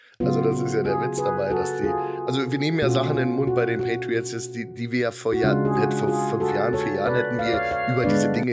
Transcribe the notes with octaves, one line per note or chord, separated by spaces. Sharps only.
C#3 F#3 B3 F4
F#4
F4 G#4
G#4 B4
F#4 A4
F4 G#4
B2 A3 C#4 F4 F#4
F4
F#4
F#4
F#4
C#3 G#3 D4 F4
G#4
F#4
F4 G#4
F#4 A4
A4 C#5
B4 D5
F5
D5
C#5 F5
C#5 F5
D3 G#3 B3 D4 B4 D5